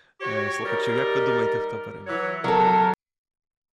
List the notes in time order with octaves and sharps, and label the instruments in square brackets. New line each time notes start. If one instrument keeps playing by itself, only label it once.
[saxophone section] F#4 G4 C#5
G3 D#4 A#4
E3 F#3 C#5
[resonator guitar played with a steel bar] F#3 A4 [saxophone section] A#4